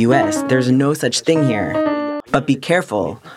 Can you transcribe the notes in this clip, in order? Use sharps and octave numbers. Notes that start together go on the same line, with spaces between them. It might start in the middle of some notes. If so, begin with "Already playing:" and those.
E4
D#4
C#4
D#4
D#4
D4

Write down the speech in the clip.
US. There's no such thing here. But be careful.